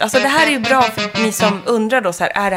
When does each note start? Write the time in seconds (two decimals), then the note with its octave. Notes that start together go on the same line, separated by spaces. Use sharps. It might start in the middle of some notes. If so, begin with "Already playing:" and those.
0.14 G#3
0.39 A3
0.64 A#3
0.81 A3
0.98 G#3
1.15 G3
1.40 F#3